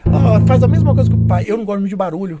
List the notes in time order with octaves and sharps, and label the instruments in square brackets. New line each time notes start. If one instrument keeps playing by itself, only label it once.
[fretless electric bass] E2 A2 E3 F3